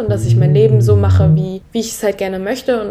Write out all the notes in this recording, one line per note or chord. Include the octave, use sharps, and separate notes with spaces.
A2
A#2
D3
C3
A#2
G2
F#2
D#3